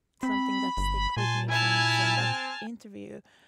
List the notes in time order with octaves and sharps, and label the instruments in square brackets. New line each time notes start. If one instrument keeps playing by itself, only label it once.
[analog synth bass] C4 [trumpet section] B5
[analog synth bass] G1
[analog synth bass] A#2 [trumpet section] G#5 A5 C6
[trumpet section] E4 [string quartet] G#5 A5 F6
[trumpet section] C4